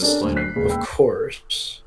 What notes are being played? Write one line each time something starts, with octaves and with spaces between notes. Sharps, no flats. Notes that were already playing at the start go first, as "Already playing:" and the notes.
C#4 D4 G4 A4 A#4 D5
D2 C5
F#6 B6 C7
E1 C#3 C#4 B4
D#2 G5 B5 E6